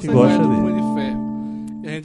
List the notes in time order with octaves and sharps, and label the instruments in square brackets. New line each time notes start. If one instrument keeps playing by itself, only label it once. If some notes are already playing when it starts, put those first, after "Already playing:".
[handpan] C3 A3 D4